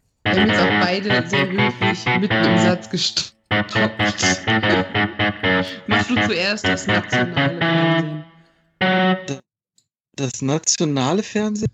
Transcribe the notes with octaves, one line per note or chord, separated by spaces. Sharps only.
G#2
F#2
G#2
F#2
G#2
B2
C#3
B2
A2
B2
A2
G#2
A2
G#2
F#2
A2
G#2
F#2
G#2
G#2
F#2
G#2
G#2
F#2
G#2
B2
C#3
E3
F#3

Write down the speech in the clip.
Ja, wir haben jetzt auch beide sehr höflich mitten im Satz gestoppt. Mach du zuerst das nationale Fernsehen. Das nationale Fernsehen?